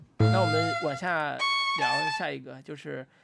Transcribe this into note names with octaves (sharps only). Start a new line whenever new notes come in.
A2 F5
C#6
A5